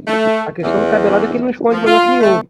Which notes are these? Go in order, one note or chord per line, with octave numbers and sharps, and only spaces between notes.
A3
E2
F3
F4
A3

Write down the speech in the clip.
A questão do cabelado é que ele não esconde momento nenhum.